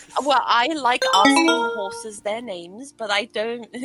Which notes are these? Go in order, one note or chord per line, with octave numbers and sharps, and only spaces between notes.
C5
A4
C#4
E4
A#4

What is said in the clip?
well, I like asking horses their names, but I don't